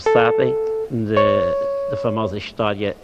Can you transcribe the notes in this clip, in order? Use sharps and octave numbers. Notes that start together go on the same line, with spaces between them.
A4
C#5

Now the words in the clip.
sabem, da, da famosa história